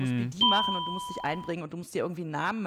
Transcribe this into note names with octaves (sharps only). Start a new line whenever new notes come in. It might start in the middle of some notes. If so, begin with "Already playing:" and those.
B5 G7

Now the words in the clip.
musst BD machen und du musst dich einbringen und du musst dir irgendwie einen Namen